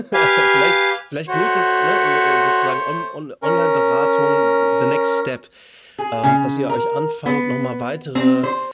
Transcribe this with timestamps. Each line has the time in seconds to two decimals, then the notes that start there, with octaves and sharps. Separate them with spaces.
0.13 G4 B4 F5 G#5
1.28 A3 F#4 C5 C#5
3.42 C#4 A#4
5.99 G#4
6.24 C#3
6.70 A#4
7.26 B3
8.15 C4
8.43 C5